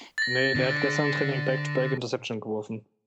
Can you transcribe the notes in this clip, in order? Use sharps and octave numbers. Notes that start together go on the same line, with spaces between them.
A6 A#6
D3